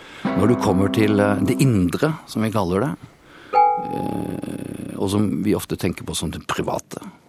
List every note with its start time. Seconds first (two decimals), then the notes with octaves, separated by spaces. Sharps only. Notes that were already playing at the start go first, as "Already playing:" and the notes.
0.25 G3 A3 C4 B4 C#5 E5
3.53 A4 B4 G5 G#5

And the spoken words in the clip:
Når du kommer til eh, det indre, som vi kaller det, eh, og som vi ofte tenker på som det private,